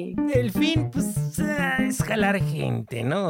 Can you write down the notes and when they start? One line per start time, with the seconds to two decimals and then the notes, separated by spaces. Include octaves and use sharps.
0.14 G#3 D4
0.34 A#2
0.55 G3 A#3 D4
0.75 A#2
0.96 F3 G#3
1.16 D3
1.38 F3 G#3
1.58 F3
1.78 G#3 C4
1.99 D#3
2.19 G3 A#3
2.40 D3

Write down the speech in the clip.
el fin, pues, es jalar gente, ¿no?